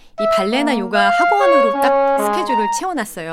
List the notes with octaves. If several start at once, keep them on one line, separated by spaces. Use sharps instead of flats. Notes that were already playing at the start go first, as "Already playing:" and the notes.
E5
A#3
F5
C#5
C#4
G#3
A#5